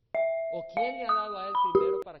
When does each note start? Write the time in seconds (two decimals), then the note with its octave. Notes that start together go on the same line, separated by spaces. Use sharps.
0.15 E5
0.77 F5
1.09 D#6
1.55 B5
1.75 G4